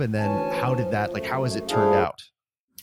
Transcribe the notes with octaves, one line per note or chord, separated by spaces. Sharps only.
D2 E3 C#4 G#5 A5
F3
F#2 A3
F3 A3 D4 E4 G#4 F5